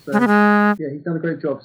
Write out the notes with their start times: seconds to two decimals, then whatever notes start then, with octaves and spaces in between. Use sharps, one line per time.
0.13 G#3
0.20 B3
0.27 G#3